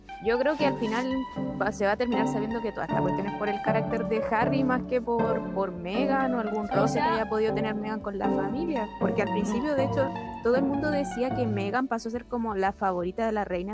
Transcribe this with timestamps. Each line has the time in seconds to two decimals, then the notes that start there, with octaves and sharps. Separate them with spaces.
0.09 G5
0.35 A5
0.59 D3 G3 C4 A#5
0.86 B5
1.11 B5
1.36 D3 G3 C4
2.01 B5
2.12 D3 G3 C4 A#5
2.51 A#5
2.89 D3 F#3 A3 D4 A#5
3.08 A#5
3.28 G5
3.47 G5
3.66 D3 F#3 A3 D4
3.91 D5
4.16 C#5
4.42 D3 F#3 A3 D4
5.19 D3 F#3 A3 D4 C5
5.95 D3 G3 C4 D#5
6.20 E5
6.47 F5
6.71 D3 G3 C4 G5
6.97 G#5
7.23 G#5
7.48 D3 G3 C4
8.24 D3 G3 C4 A#5
8.76 A#5
9.01 A2 F#3 A#3
9.27 A#5
9.52 B5
9.78 A2 F#3 A#3 B5
9.97 A#5
10.16 A5
10.53 A2 F#3 A#3
10.74 G#5
10.92 G5
11.11 F#5
11.31 A2 F#3 A#3 F#5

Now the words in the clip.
yo creo que al final va- se va a terminar sabiendo que toda esta cuestión es por el carácter de Harry más que por, por Megan o algún O roce sea- que haya podido tener Megan con la familia. Porque al principio, Mm. de hecho, todo el mundo decía que Megan pasó a ser como la favorita de la reina,